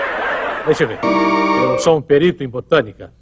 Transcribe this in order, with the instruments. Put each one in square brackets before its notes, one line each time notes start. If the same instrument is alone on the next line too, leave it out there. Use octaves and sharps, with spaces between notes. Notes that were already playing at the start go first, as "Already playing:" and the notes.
[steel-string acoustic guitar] G3 D#4 E4 [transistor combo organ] A#4 C#6 D6
[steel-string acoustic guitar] C5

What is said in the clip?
Deixa eu ver. Eu sou um perito em botânica.